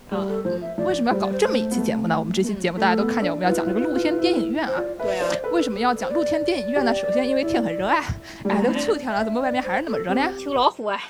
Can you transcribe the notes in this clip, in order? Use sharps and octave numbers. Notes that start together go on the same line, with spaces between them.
G3
A4
F3 C5
E5
F3 D5
G3 C5
D5
C5
A3 C5
B3
A3
A3 A4
B3
D4
E4 B4
F4
E4
F4
E4
F4
E4
F4
E4
F4
E4
F4
E4
C5
F4 D5
B4 E5
C5 D5
A4 B4
G4
A4
C5
D5
G4
E4
G3
A3
B3
C4
D4 D5
E5
D5
C5
A4
C4 G4